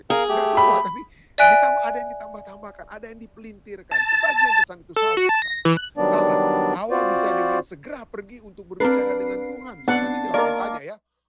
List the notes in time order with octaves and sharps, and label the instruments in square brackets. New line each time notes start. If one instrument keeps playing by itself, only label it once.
[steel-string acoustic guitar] G#4 [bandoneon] A#4 F5
[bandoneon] A3 G4
[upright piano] B5
[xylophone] D5 E5 G#5 F#6 D7
[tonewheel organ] A5
[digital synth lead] A4
F#4
A5
A#6
E3
F#6
[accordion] D#3 F#3 G3 B3 D4 D5
C4 F4 F#4 C5 D5
[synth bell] C4 C7 [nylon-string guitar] D4 A#4 B4
[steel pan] B3 F#5 [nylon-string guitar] D4 [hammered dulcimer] A5
[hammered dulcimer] A#3 [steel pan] A#4 D5 [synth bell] D#5